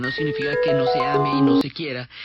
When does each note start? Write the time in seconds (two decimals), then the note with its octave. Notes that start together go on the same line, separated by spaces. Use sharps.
0.04 A#6
0.18 A4
0.42 G#6
0.53 B4
0.68 E5
0.87 F#5
1.00 C6
1.14 G#4
1.33 C#4
1.47 A#4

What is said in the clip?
No significa que no se ame y no se quiera,